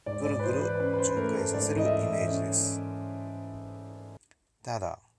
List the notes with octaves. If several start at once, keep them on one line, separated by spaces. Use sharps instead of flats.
G#2 D5
D5
B4
E3 C5
B4
C#4 B4
B4
C5
A3 A#4
A4
G#2 D5
D#5
E5
E3 D#5
C#4